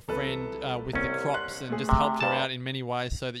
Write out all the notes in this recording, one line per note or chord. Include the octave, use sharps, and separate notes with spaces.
C2 A4 B4
C2 C3 C#4
C6 F#6
A3 G#4
C3
G2 A5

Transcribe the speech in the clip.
friend uh, with the crops and just helped her out in many ways so that